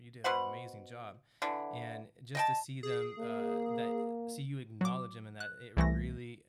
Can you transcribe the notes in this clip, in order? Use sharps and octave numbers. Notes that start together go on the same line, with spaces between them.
B2 B4 C5 F#5
D3 E3
D#5 G5 A5
G#4
A#3
F#3 D6
F#6
C2 E3 A3 A#6